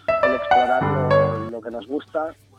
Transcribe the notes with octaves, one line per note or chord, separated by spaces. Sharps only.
E5
D5
F#5
G2 D3 G3
C#5